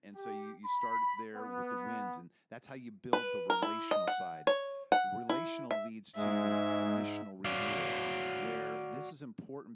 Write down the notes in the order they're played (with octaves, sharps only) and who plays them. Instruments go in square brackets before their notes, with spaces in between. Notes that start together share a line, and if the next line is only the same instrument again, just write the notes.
[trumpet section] G4
B5
B3
[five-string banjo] B4
A#4
E4
D#5
F#5
C#5
F#5
E4
E5
[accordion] G#2 [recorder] G#3 [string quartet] E5
[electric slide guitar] F#4 C#5 D5 F5